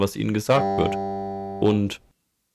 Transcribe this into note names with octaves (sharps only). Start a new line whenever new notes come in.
G2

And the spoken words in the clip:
was ihnen gesagt wird. Und